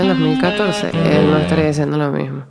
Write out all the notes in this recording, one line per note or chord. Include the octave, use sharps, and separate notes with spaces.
C4
G#4 D#5
E3
F2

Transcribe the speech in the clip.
el 2014, él no estaría diciendo lo mismo.